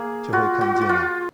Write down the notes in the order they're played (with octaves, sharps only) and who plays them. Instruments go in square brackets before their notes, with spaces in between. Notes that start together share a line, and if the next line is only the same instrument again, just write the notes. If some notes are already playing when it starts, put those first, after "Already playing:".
Already playing: [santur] A#3 G#4
F4 F#4
F#4
F4
F#4
F4